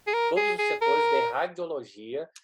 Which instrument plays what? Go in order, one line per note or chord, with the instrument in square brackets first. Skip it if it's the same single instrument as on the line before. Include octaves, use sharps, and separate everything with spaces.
[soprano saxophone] G#4
A#4
G#4
G#4
A#4